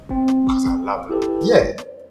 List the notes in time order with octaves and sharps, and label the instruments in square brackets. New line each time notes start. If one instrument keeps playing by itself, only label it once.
[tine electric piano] C4
E4 G4 A4 B4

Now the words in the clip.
because I love it. Yeah.